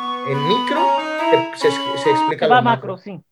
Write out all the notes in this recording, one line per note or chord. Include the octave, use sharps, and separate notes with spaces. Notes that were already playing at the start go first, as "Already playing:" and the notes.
Already playing: B3 C#6
B3 B5
C#4 A#5
D#4
E4 A#5
C#4 B5
D#4 A#5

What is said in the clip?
en micro, se, se, se explica va macro, macro, sí.